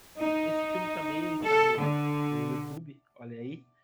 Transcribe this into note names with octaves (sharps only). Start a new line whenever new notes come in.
D#4
A4
D3